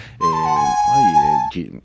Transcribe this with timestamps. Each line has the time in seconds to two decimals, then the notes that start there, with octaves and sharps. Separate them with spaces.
0.21 C6
0.33 A5
0.45 F#5
0.56 G#5
1.17 A5